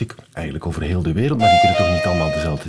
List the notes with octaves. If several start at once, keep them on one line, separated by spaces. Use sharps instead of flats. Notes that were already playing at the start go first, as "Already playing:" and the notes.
F5
D#5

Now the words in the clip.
ik. Eigenlijk over heel de wereld, maar die kunnen toch niet allemaal dezelfde